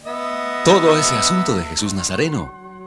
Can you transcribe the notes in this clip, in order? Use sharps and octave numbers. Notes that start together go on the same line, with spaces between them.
B3 D#5 E5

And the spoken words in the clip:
Todo ese asunto de Jesús Nazareno.